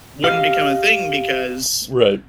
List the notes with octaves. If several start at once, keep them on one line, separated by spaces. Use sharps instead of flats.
G4 D#5 F5 F6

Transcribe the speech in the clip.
wouldn't become a thing because right.